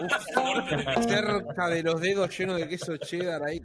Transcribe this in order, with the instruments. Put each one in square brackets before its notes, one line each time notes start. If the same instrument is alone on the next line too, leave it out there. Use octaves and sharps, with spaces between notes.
[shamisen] C4
A#3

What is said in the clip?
cerca de los dedos lleno de queso cheddar ahí.